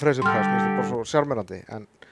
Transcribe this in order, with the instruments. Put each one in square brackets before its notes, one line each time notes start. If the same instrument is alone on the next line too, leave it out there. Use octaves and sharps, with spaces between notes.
[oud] D3 G3 [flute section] G4 A4 [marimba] C6 F6